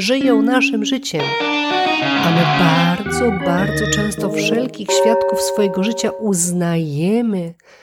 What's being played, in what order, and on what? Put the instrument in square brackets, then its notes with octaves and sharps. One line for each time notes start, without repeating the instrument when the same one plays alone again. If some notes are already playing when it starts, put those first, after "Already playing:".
[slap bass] C#4
[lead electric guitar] A#4
D4
F#4
D#4
C#3
G#2
D2
C#3
C4
[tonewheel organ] E2 G4 F#5
C#4 C#5 B5
D2 D#3 D#5 A6 A#6
D#3 G#3
[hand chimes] G4 C#5 A#5